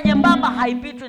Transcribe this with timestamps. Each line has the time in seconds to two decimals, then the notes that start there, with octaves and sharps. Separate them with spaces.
0.05 G#3
0.15 C#4
0.25 B3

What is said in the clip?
nyembamba haipitwi